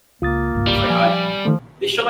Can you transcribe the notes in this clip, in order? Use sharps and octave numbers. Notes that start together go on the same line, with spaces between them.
C#2 A#3 F4 D#6 A6
G1 C#2 G#2
G3
F3 G#5
D#3 F3 A3